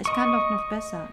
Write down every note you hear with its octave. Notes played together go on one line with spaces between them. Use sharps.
D#5 C#6